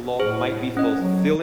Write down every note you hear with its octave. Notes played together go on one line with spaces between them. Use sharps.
A2 G#4 C5
C#4 D#5
F#3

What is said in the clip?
law might be fulfilled